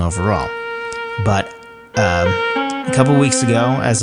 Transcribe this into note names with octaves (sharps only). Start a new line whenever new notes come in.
A#4
C5
A#4
C#4
C4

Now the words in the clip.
overall. But um, a couple weeks ago, as